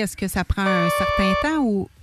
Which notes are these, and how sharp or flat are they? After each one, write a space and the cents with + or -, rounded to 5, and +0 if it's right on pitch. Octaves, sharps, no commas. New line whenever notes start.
D5 +0 C#6 +0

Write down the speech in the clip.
Est-ce que ça prend un certain temps ou